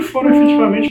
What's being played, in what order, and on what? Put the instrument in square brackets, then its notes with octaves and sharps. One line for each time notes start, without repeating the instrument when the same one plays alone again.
[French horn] D4